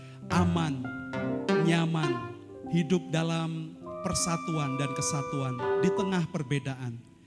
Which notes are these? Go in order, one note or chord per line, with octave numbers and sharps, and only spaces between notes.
F#2
C3
G3
F4
D#5 D6
B4
B3 D4 G4